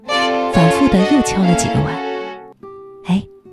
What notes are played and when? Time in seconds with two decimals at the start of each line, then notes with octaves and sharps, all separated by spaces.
0.10 C4 F4 A4 D5
0.54 C#4 F4 A4 C#5
0.99 D4 F#4 A4 D#5
1.43 A#3 C#4 E4 A4 F5
1.86 C#4 F#4 A4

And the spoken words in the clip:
反复的又敲了几个碗，哎，